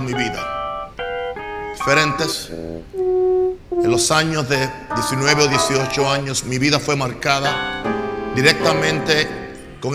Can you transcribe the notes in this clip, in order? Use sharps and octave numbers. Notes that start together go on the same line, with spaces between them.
G#4 F#5
D5 E5 G5
B4 F5 G5
D#4 G#4
G5 C#6 D#6
E4 G4
E2
F#4
F4
A5
D4 D#4
G#3 D4 F#5
E4 G4 D#5 A5
G5
C#4
G2 C4 D4 F#5 G#6 F7
A2 G#3 G4 G#4 D5 G5
A#2 F#3 G3 C4 E4